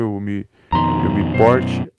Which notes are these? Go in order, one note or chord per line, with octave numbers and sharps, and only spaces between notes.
F2 B2 D#3 A#5 C6
F#2 B2 C5